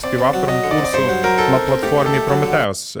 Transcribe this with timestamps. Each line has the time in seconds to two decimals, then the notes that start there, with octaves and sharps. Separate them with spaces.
0.03 C4 D5
0.18 C4
0.33 F#3
0.48 F#3 D#5
0.64 D3
0.71 D5
0.78 C4
0.84 D5
0.93 G2 C5
1.09 F#3 C5
1.23 F#3 A#4
1.38 D#4 A4
1.53 C4
1.68 C4
1.83 A3 G4
1.98 D#3
2.06 A4
2.13 A3
2.29 F#3
2.43 D3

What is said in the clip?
співавтором курсу на платформі Prometheus